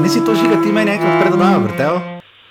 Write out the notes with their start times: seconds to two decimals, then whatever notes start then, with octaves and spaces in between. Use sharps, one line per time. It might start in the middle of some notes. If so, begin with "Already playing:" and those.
Already playing: D3 E4
0.29 E3
0.64 F3
0.99 E3 F4
1.34 G3
1.69 F3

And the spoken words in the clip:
Nisi to žiga ti meni enkrat predodajal, vrtel?